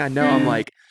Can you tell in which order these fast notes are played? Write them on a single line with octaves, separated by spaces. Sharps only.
C4 D3 D#4